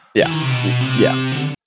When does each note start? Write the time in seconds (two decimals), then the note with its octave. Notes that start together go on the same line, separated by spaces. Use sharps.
0.21 E3
0.31 D#3
0.41 C3
0.50 B2
0.81 C3
1.32 D3